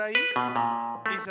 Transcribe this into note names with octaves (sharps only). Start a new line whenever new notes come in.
B4
B2
A#2
A3